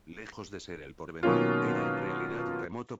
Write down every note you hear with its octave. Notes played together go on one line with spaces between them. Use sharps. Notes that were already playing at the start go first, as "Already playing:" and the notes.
B2 D#3 F#3 A#3 C#4 F4